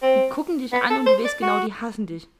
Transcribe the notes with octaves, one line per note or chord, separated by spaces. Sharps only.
C4
B3
A4
C5
D5
F#4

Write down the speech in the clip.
Die gucken dich an und du weißt genau, die hassen dich.